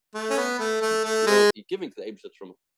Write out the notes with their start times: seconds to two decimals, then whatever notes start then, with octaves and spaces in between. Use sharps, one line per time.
0.14 A3
0.30 C#4
0.37 B3
0.59 A3
0.82 A3
1.04 A3
1.27 G#3